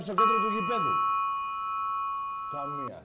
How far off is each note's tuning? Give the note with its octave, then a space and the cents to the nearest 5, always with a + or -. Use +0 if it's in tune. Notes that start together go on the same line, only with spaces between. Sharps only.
C#6 +0 E6 -10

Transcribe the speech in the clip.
Στο κέντρο του γηπέδου. Καμία